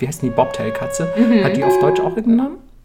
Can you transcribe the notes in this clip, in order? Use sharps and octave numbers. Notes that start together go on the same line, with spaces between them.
C#5
F4 F#4 G#5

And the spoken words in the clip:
Wie heißt denn die Bobtail-Katze? Mhm. Hat die auf Deutsch auch irgendeinen Namen?